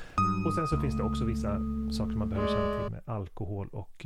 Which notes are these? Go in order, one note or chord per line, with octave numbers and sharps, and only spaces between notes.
G2 F#3 D#6
C#2 A3
G#3 D5